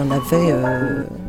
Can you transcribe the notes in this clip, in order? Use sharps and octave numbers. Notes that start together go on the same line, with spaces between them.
E2 C#6 F#7
E2 G4 C#6
F4 D5
D#5 A5 F6 G#6
C#3